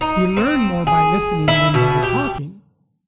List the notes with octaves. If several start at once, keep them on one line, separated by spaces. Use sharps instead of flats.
D#4
C4
G#4
E4
B2
G4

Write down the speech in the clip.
you learn more by listening than by talking.